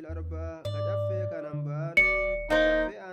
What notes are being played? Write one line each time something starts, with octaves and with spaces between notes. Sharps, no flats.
E2
G#2 D5
D3
D#1 D5 C#7
A#3 D#4 C5